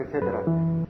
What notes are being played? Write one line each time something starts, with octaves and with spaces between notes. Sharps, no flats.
F#2 B4
E3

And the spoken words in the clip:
etcétera.